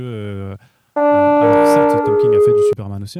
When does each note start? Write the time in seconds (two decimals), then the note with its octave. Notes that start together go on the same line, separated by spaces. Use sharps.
0.97 D4
1.42 A#4
2.03 G#4